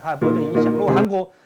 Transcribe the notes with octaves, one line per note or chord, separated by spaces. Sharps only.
A#2 A#3 D#4
A#2 A#3 D#4
C3 G#3 C4 G#4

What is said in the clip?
它也不会被影响。如果韩国